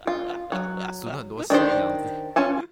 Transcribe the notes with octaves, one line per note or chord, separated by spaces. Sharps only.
F4
F#3
D#3 D4 G4 C5
C#4 F4 G#5 A5